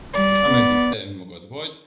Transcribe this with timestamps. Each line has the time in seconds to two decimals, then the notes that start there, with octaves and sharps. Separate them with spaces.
0.14 G3 D5
0.48 B3